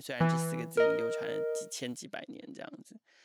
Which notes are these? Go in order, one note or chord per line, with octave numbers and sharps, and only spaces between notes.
E3
A#4 D#5